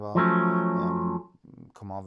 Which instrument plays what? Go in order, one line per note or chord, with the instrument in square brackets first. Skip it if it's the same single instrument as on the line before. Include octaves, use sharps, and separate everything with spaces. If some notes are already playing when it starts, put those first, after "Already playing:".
[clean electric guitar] F3 F#3 A3 C#4